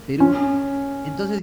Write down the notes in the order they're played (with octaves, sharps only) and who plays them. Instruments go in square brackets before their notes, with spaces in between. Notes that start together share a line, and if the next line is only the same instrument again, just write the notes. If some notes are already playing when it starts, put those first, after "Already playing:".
[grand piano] C#4